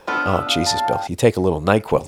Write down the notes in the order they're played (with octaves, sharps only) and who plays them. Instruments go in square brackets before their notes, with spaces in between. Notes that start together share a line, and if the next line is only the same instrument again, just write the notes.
[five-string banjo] F3 B3 D4 A4 [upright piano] F6
[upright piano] E6
F5
A5
F5
G5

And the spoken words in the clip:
Oh, Jesus, Bill. You take a little NyQuil.